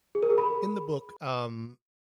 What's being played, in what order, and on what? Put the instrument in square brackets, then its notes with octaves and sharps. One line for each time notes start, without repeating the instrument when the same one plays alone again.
[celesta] G#4
A#4
G#4
B5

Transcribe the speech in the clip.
in the book, um,